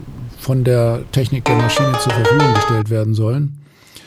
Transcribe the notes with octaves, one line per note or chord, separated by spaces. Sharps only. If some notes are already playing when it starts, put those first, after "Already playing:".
D3
D#4
D5
G#4
F#3
A#4
A4
G#4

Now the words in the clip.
von der Technik der Maschine zur Verfügung gestellt werden sollen.